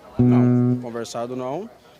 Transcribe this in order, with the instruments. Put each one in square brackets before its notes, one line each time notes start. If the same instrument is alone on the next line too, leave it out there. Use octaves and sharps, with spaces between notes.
[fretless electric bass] B2